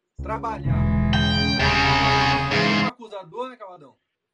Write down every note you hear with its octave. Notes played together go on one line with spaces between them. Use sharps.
C#2
D#1 E2 B2 D3 E3 G#3
C#3 G5
D#1 C3 G3 G#4
G#2 E3 F5